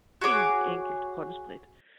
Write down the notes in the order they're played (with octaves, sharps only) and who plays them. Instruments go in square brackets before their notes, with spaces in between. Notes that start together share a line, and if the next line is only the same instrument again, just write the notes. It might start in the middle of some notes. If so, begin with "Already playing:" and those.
[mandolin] F#4 G#4 C#5 D6